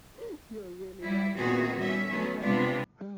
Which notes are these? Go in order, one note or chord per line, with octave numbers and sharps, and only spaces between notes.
G3 E4
A#2 D#3 B3 C4 F#4 G#4
G3 C#4 E5
F#3 A3 B3 C#4
C3 G3 G#3 B3 D4 F4